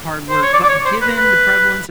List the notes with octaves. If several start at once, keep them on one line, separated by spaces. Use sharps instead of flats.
C5
C#5
D5
D5
C#5
C5
B4
B4